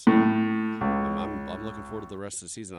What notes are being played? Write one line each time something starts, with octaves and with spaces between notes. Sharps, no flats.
A2
C#2